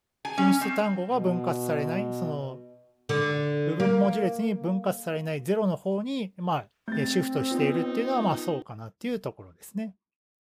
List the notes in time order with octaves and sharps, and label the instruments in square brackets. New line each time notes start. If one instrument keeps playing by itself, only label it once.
[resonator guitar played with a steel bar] G#5
C#4
C4
[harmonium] B2
[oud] D3
A#3
[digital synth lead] A3 [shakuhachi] C4 [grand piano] G6 A6
[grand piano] B3 [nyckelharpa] D#4 [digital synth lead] F4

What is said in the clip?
品質単語が分割されない、その、部分文字列に分割されないゼロの方に、まあ、シフトしているっていうのは、まあ、そうかなっていうところですね。